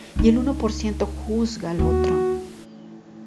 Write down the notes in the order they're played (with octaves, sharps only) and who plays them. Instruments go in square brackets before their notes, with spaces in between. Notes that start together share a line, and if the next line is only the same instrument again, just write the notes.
[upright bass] C#2 D#4
[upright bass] D#2 [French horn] F#4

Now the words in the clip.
y el 1% juzga al otro.